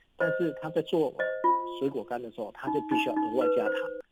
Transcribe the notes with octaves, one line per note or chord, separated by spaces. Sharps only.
C5 D#5
C5 D#5
F4
D#4
D#4
D#4
B4
C5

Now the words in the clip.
但是它在做水果干的时候，它就必须要额外加糖，